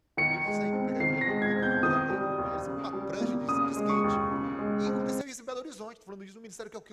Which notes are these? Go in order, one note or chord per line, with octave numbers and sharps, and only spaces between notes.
D#3 C#7
G#3
C4
D#3 C7
A#6
G#3
G#6
C4
G6
D#3 D#6
G3
D#2
C#3
G3
A#3
C#3 D#6
G#3
C#6
D#2
C#3
G#3
C4